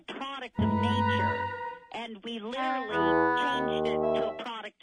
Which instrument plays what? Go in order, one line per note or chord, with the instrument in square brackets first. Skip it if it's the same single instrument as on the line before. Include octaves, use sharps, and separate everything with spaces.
[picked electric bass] G2 G#3 A3 [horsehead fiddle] B4 A#5
[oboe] C4
[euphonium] E2 [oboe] B3
[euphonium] D#2
[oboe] E5